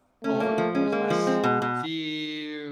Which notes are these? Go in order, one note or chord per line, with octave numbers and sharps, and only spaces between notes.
A3 C#4
A#3
F3
G#3 C#4
A#3
F3
C4
B2
B2